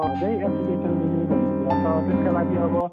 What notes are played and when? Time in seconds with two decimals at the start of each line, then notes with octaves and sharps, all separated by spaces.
0.02 F#2 G5
0.44 D#3 G3 C4
0.87 F#2
1.28 D#3 G3 C4
1.70 F#2 A5
2.11 D#3 G3 C4
2.54 F#2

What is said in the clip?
चाहिँ एप्लिकेसन लिने भन्ने कुरा छ। त्यसका लागि अब